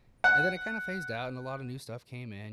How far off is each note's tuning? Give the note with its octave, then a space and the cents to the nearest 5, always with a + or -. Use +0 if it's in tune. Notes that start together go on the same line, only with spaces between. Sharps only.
F#5 +5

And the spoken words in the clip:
and then it kind of phased out and a lot of new stuff came in,